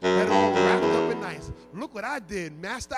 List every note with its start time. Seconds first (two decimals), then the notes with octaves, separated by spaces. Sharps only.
0.03 F#2
0.29 G2
0.55 F#2
0.81 E2